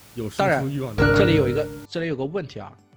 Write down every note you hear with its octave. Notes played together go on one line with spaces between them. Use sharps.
G#1 C#2 D4 A#4 E6 F#6